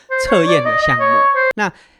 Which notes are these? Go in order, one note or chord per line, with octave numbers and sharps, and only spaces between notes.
C5
C#5
D5
D#5
D#5
C#5
C5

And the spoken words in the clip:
测验的项目。那